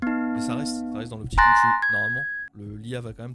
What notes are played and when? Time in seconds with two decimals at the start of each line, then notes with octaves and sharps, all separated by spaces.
0.02 B3 D#4
1.38 G#5 A#5 C6 F#6 A6 A#6
1.82 G#6